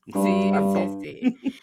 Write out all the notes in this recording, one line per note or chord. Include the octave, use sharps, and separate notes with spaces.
G2